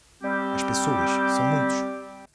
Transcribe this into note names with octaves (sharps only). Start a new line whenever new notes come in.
G3 C4 G4